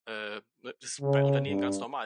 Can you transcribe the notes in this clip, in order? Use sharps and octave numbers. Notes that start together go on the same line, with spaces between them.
C#3
G2